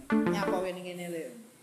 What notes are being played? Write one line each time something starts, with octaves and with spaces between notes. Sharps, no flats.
A3 D4
F3
D4
A3